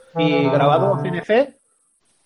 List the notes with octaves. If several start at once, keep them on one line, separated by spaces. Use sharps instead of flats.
E3
E3
C3
D3
C3
D3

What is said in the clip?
¿Y grabado CNC?